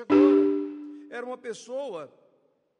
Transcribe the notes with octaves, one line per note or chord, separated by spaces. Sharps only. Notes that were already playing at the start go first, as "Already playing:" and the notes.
D4 G4